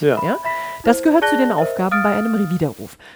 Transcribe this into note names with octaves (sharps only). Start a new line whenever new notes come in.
E5 B5
E5 B5 B6
E4 C5
G#4 D5 A5 F#6 A#6 G7
A#4 C5 D#5 E5
F5 D#6 F6 A6 D7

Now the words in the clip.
Ja. Das gehört zu den Aufgaben bei einem Widerruf.